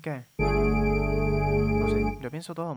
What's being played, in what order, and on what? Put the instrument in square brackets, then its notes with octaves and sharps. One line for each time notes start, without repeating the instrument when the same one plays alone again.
[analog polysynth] G1 D3 A3 G#4 D7